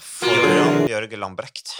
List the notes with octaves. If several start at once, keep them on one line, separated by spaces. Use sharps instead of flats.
A#3 F4 F#4
D3 F#3 G#4 A4
E3 A#4
E3